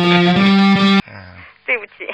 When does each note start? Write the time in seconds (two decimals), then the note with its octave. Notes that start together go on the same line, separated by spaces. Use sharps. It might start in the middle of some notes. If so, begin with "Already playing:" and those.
Already playing: F3
0.36 G3
0.76 G3